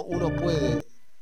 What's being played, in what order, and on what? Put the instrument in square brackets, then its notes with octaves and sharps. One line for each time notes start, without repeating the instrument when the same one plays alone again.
[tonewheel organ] D2 C3 D#3 D4 D5
D2 C3 D#3
D5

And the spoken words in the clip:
Uno puede